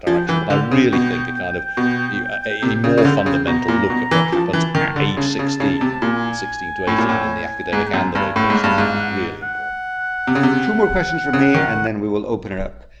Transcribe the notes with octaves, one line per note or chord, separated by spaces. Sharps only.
F3 G#5
G5
E3 F#5
G5
D3
C#3
B2
B2
C3
C#3
C#3
D3
C#3
B2 A#5
A#2
B2
E3
F3 A5
E3
D#3
D3
C#3
C#3
C#3
C3
A#2 G#5
A2
A#2
A2
G#2 G#5
F#5
F#2 G5
G2 G#5
A2 F#5
G#2
F5
G2
G#2 F5
F#5
F#5
C3
C#3
C3
C#3
D#3